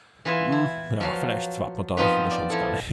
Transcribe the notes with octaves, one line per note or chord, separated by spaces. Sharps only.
E3 B3 F4 B4 E5 G#5
E4
F3 F#3 F5
F3 B3 C4 D#4 F4 B4
D5
F3 E4 A4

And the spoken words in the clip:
Hm, ja, vielleicht warten wir da oder schauen es gar nicht.